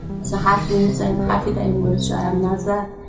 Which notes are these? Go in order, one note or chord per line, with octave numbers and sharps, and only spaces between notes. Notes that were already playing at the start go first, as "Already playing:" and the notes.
Already playing: E3
G3
C3
D#3
D#3
G3
C3
G3
G3
C2
C2
C2
C2
C3
F3
F3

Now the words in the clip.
مثلا حرف میزن حرفی در این مورد شاید نزد